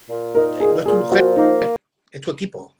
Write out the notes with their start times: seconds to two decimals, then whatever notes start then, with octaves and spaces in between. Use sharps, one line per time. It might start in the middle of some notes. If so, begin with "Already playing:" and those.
0.09 A#2
0.35 D#4 A#4
0.60 A#2 G#4
0.86 A#2 G#4
1.11 F3 F#4
1.36 A#3 D#4